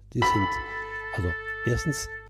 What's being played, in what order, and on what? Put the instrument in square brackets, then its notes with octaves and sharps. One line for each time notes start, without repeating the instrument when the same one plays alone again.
[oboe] A4 [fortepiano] B5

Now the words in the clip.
Die sind, also erstens,